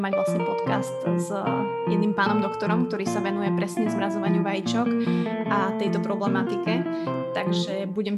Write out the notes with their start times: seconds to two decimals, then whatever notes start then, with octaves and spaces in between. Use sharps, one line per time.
0.13 D5
0.27 F3
0.40 A#4
0.66 C3 C5
1.06 F3
1.46 C3 A#4
1.87 F3
2.26 A#2 A4
2.67 F3
3.06 A#2 F4
3.46 F3
3.77 F4
3.86 A#2 E4
4.26 F3
4.66 A#2
4.86 A#3
5.06 F3 A#3
5.26 A3
5.46 C3 A3
5.87 F3
6.26 C3 A#3
6.47 F4
6.66 F3 E4
6.86 E4
7.07 C3 C5
7.47 F3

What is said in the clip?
mať vlastne podcast s jedným pánom doktorom, ktorý sa venuje presne zmrazovaniu vajíčok a tejto problematike. Takže mm. budem